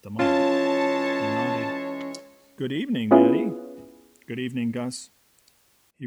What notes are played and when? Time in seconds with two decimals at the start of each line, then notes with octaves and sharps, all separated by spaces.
0.19 E3 G#3 C#4 F4 C#5 A5
3.11 B3 C#4 E4 F4 G#4 B4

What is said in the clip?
the moment. He nodded. Good evening, Mattie. Good evening, Gus. He